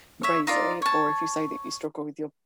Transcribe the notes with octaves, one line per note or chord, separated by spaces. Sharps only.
C#5 E5
D#4 F4 D5
C#5 A5